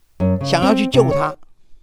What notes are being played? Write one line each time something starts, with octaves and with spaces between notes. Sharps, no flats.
F#2
C#3
C4
C3
C#5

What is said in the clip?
想要去救他。